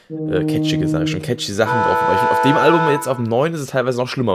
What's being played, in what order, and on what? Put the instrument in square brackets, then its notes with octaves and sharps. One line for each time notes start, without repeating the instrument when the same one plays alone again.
[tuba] D#3
[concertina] E4 A4 B4